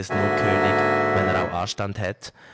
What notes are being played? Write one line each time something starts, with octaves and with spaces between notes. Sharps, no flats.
G#2 D3 A#3 F#4 E5 G#5